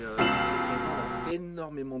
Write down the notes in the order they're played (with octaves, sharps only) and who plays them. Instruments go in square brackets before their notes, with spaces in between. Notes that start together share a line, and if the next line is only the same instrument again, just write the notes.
[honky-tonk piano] F1 C#2 B2 F5 E7 F#7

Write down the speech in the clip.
euh, assez présent dans énormément